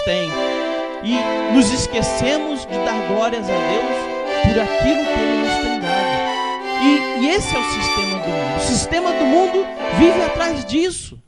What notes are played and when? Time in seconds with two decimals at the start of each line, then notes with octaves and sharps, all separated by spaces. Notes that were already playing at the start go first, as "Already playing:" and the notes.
Already playing: D5
0.31 C4 E4 G4
1.10 A3 C4 E4 C5
1.49 B4
1.90 A3 C4 G4
2.68 B3 E4 G4
3.47 B3 E4 G4 C5
3.86 C5
4.26 D4 G4 D5
4.66 E5
5.06 D4 F#4 A4
5.45 F#5
5.84 C4 F#4 A4 G5
6.24 B5
6.63 C4 G4 C6
7.42 D4 F#4 A4 D6
7.82 D6
8.21 B3 D4 G4 E5
9.00 A3 C4 F#4 E5
9.79 A3 C4 E4 D5